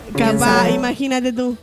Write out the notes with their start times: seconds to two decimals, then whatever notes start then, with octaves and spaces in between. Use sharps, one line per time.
0.15 C#3
0.48 F#3 A3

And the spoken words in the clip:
¿quién Capaz, sabe? imagínate tú.